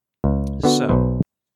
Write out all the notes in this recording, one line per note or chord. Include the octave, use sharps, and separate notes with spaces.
C#2
D3 B3 F#4
B1 B2 B4 C5